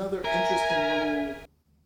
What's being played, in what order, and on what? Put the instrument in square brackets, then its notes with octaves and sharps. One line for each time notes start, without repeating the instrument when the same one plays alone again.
[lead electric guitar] A#4 [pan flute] E5 [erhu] G#5